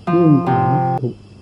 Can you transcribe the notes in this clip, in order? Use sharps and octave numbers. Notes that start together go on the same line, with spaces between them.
F3
C3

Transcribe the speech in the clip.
ยิ่งกว่าวัตถุ